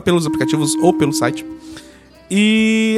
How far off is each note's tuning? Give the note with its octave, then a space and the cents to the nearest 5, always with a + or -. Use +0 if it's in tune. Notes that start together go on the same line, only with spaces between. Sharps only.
D#4 +30